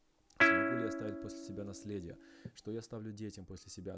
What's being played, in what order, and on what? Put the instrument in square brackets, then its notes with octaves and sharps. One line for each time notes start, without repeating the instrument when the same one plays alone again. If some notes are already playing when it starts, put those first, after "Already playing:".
[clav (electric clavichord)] C#4 E4